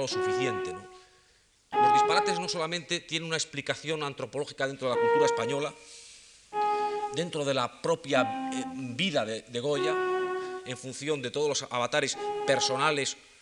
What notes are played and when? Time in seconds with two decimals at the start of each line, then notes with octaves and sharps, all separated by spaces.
0.12 F#4
1.73 G#4
4.93 A#4
6.54 G#4
8.14 C4
9.75 F#4
12.15 G#4